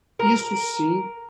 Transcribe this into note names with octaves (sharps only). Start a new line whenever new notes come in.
A#4